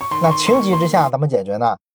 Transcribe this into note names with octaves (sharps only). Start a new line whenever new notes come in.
C#6
D#3 C6
C#6
C6
C6
A#3 C#6
C6
D#3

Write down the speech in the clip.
那情急之下怎么解决呢？